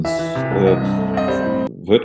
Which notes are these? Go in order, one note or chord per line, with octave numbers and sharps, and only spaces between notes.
E3 E5
E3
C3
C2
C4 D#5
G2
A3
C4 D#5
G3 C5
A2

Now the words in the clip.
Es äh, hört